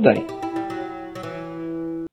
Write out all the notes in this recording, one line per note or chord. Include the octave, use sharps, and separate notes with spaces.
E4
G4
E4
G3
F#3
F#3
E3